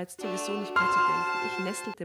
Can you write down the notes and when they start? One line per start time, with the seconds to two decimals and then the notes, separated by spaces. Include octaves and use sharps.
0.18 A3 D4 F#4
0.76 C5 A5 C6 F6